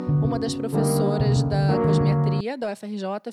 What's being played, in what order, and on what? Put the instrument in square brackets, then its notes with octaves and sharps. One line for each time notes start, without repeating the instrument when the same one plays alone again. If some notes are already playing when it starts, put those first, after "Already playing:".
Already playing: [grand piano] F#3 B3 D4 F#4
[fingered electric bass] D3
C#3
[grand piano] D3 G3 A#3 D#4
[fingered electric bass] C3
C#3
D3
[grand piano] F#3 A#3 D4
[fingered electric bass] D#3
D3